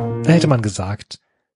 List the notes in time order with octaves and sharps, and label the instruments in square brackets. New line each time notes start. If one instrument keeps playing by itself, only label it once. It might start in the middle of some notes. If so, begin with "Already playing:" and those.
Already playing: [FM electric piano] A#2 A#4 [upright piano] A#3
[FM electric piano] A#2
D#4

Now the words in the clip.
Da hätte man gesagt,